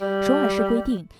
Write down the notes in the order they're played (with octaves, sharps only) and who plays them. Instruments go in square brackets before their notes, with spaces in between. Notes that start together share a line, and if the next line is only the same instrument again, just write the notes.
[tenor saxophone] G3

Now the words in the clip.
首尔市规定，